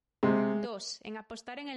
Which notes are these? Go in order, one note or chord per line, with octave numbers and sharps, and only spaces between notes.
C3 G#3